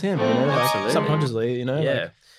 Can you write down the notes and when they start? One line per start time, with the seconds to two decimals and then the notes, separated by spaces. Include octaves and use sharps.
0.16 D3 F3 G3 A3 B3 C4
0.49 C#5 D#5 G#5 A#5 D6 G#6
0.88 F3 G#3